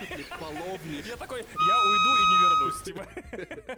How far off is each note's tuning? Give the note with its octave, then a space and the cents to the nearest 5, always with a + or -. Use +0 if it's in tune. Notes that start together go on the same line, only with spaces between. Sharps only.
D#6 +25